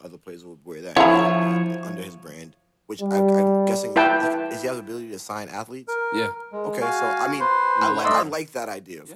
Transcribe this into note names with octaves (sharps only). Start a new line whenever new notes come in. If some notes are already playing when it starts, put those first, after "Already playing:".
F3 E4 C#5 A#5
G3
E4 B4 G5 A5
A#4
G#3
F#4 F5 G#5
B4 C5 C6
A3 D5 D#5 C6 E6